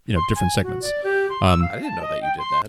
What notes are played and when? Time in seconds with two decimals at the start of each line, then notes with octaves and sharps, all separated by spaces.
0.16 C6
0.35 G#5
0.63 F#4
0.82 D5
1.04 G4
1.30 C6
1.47 E6
1.62 F5
1.84 A5
2.02 D#5
2.22 G5
2.39 C6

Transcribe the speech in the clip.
you know different segments. Um, I didn't know that you did that.